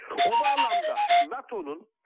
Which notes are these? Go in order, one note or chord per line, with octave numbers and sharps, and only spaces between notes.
F5
A#5
G#5
A#5
F5
D#5
G#5
F5